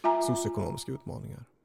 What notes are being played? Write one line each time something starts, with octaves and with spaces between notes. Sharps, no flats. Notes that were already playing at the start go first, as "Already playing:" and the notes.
F4 E5 G#5 A#5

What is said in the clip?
socioekonomiska utmaningar.